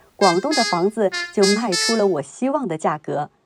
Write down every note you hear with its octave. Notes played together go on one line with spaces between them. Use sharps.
C5
G#4
F4
G#4
A4